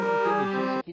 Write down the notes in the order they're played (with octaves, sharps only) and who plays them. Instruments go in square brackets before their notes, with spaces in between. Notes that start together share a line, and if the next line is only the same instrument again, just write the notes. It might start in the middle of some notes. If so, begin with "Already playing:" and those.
Already playing: [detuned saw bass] G3 [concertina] A#4
[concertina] G#4
G4
C4